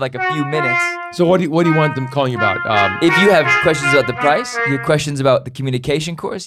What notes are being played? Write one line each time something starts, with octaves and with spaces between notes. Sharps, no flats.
F#4
F4
D#4
F4
F4 G#4
F#4 A#4
F4 G#4
F4
B3
A#3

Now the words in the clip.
like a few minutes. so what do you, what do you want them calling you about? Um, If you have questions about the price, you have questions about the communication course,